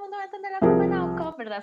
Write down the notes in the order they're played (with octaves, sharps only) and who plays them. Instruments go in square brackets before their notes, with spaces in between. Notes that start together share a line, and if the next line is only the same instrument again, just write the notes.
[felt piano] C2 F3 G#4 A#4